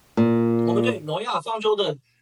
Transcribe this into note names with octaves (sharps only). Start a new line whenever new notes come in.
A#2